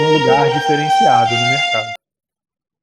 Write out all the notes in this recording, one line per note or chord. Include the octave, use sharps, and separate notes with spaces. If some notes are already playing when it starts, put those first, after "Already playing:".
Already playing: A#4
G5
G5
F5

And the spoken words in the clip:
um lugar diferenciado no mercado.